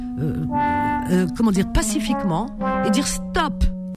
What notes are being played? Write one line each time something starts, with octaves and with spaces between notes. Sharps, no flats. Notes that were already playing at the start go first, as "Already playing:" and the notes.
Already playing: B3
D4
A#3
A3
G#3
A3
G#3 C#4
G3 C4
G3
G3
F#3